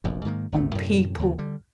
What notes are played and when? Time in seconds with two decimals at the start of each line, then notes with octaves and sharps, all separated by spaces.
0.04 F1 A#1 F#2
0.25 G#2 D#3 A#3
0.52 G#1 D2 G2 A3
0.75 F#2 A2 C3
1.19 D#2 C#3
1.38 D3 G3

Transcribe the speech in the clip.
on people